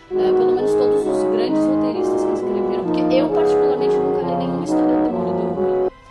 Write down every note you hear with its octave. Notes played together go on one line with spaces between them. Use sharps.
D#3 G#3 B3 F#4
G#2 D#3 G#3 D#4 G#4
C#3 G#3 D#4 F#4
D#3 G#3 D#4
A#2 G#3 D#4 F#4
A#2 G#3 B3 F#4
F3 A#3 D#4
C#3 F3 B3 D#4 G#4
F#2 D#3 F#3 C#4 G#4
F2 C#3 F3
C#3 F#3 B3 D#4
F#2 F3 A#3
C#3 G#3 B3 F#4